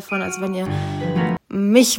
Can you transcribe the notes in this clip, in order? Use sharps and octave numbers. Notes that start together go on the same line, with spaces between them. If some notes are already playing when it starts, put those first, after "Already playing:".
F6 D7 D#7
F#4
G1
F3 B4
F3 F#3 A3 B3 A#4